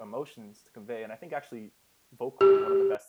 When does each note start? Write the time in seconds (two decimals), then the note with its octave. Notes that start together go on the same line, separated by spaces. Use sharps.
2.41 G4